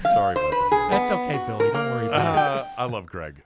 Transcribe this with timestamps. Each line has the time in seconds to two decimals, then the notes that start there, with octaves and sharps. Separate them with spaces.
0.05 F5
0.36 C5
0.52 B4
0.72 G#4
0.92 B3
1.33 F#4
1.60 A#4
1.74 A#3
2.18 F#4
2.37 G5